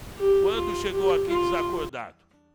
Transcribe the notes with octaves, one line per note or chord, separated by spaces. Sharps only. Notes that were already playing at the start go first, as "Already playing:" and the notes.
G4
F4
G4
F4